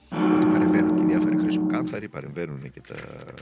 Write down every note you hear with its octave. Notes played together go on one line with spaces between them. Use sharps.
F2 A2 D#3 F#3